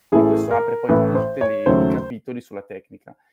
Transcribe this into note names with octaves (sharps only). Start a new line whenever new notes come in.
A1 A2 E3 A3 G#4
A#4
A1 A2 E3 A3 B4
C5
C#5
D#2 C#3 F#3 A3 C5